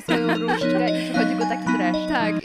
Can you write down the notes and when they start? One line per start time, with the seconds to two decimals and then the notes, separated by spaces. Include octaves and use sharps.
0.08 F3 B3 D#4 A#4
0.35 A#4
0.61 F3 B3 D#4 C#5
0.88 D#5
1.14 F#3 B3 D#4 F5
1.41 G#5
1.66 F#3 B3 D#4 B5
1.94 D#5
2.20 F3 G#3 D#4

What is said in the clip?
swoją różdżkę i przychodzi go taki dreszcz. Tak,